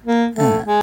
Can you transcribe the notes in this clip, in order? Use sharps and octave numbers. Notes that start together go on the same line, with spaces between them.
A#3
A3
G#3